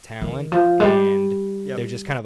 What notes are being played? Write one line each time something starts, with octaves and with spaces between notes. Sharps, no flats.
D#3
F3
G#3
G3